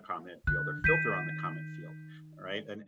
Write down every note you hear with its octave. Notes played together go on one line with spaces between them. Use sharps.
D3 F#6
D#3 G6 B6 D#7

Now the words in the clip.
comment field or filter on the comment field, right? And